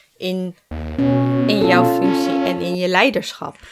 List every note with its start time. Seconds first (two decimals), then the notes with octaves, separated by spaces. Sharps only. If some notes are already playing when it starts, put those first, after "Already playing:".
0.71 D#2
0.99 B2 C#4
1.61 F4 A4
2.04 C#4